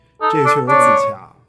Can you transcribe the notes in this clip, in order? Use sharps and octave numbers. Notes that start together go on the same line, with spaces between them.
D#4 A4
D4
D4 C#5